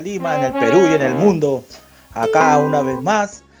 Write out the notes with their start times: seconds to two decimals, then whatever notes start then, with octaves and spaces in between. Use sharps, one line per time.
0.19 C4
0.51 C#4
0.97 D#2
2.23 A4
2.40 C4 G4 B4 C5 G#5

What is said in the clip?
Lima en el Perú y en el mundo? Acá una vez más